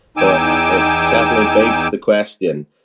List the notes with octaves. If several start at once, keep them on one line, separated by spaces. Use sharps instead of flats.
E2 D#4 G5 G#5 D6 E6